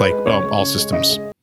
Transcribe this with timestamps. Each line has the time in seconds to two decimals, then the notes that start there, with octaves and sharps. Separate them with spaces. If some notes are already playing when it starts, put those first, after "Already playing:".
Already playing: B4
0.10 G#3
0.26 C#3 C#5
0.43 G#3
0.60 C#3
0.76 G#3
0.92 C#3 D#5
1.09 G#3